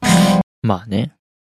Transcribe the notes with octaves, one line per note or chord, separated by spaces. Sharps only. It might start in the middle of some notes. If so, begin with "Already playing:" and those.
F3 G3 G#3 B3